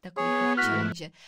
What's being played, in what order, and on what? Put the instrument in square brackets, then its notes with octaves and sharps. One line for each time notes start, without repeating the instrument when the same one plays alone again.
[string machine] B3 [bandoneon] G#4 C#5
[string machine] G#2 A3 E4 [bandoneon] F#4 [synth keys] F6 F#6 B6